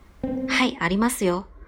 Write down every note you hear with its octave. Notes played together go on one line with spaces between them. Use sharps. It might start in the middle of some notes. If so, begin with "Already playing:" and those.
C4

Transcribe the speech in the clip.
はい、ありますよ。